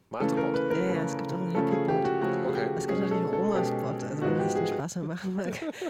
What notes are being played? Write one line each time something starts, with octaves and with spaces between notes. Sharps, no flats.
C#3 E3 A3 C#4 A4
A#4
B4
A#4
C#3 E3 A3 C#4
C#3 F3 A3 C#4 A4
G#4
G4
F#4
C#3 F3 A3 C#4 F#4
G#4
G4
B2 G#3 C#4 G#4
A4
A4
B2 G#3 C#4 G4
G#2 F3 G#3 B3 F#4
G4
G#4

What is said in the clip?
Mate-Bot? Ja, ja, es gibt auch einen Happy-Bot. Okay. Es gibt natürlich auch Omas-Bot, also wenn man sich den Spaß mal machen mag.